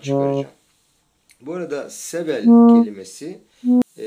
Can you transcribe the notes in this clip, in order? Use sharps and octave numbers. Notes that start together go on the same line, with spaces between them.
C#3
A#3
B3